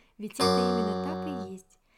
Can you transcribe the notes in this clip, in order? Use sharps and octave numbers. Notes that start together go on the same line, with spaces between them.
F#2 C6 D6